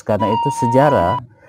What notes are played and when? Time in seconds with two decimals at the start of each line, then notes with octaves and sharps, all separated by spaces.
0.20 B5
0.29 A#5
0.54 A#5
0.81 B5